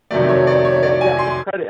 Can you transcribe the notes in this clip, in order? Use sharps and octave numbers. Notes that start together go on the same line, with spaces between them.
F2 C3 D#3 F#3 A3 D5
C#5
D5
C#5
D5
G#5
C6